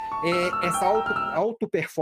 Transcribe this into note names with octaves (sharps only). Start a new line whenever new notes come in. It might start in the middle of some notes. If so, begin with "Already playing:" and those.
Already playing: A5
C#6
E6
F6
E6
E6
G5
A#5
E6
F6
E6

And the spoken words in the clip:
é, essa auto, auto